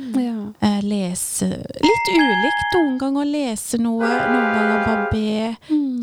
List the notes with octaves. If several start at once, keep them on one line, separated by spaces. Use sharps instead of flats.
A#5 C7
G#5 G#6 G7
G#3 C4 G4 G#4 B4 F5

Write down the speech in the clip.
Ja. uh, lese Litt ulikt. Noen ganger lese noe, noen ganger bare be, Mm.